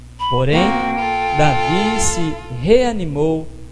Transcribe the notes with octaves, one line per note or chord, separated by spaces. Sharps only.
B5
A#3 C4 F#4 G5
F4 A4